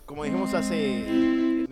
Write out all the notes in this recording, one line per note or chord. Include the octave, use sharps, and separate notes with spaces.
G#3 C4
C4 E4